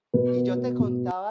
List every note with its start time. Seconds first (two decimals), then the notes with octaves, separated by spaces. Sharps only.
0.14 B2 B4
0.36 B3
0.57 B3
0.79 B2